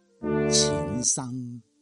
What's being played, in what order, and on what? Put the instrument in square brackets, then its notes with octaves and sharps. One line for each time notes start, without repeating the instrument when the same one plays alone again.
[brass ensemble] D2 D3 A3 D4